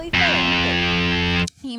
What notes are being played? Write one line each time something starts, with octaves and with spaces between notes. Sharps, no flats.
F2